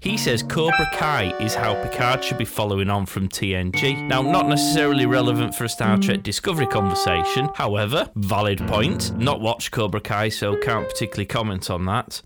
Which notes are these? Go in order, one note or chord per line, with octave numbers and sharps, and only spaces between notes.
C#3 A#3 D#4
G5 E6
F#4 G#4 D5
F#3 B4 F5
C#4
D3 C#7
F5
G3
G4
F2 A2
G#4
C5